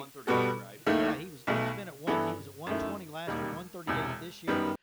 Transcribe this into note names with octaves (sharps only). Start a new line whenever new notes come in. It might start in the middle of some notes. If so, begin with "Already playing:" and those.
B2 G3 B3 F#4 A4
D#2 D#3 A3 E4
B1 B2 A3
G2 E3 B3 E4 A4
F#2 D#3 A3 E4
E1 D#2 D#3 G3
E1 E2 C3
F#2 D#3 G3 B3